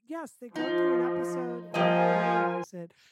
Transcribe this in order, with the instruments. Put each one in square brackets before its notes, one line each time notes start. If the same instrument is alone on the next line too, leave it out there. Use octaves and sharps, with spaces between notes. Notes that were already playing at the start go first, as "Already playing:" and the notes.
[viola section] F3 [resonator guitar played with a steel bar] D#4
[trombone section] F3 [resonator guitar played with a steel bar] A#3 G4 D#5 [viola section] A#4 C5 G#5